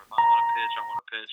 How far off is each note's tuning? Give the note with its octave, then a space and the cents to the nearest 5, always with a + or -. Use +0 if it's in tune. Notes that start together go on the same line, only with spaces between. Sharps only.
A#5 +0